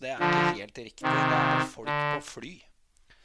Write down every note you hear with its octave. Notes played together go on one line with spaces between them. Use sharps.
D3 F3
C3 D#3
D3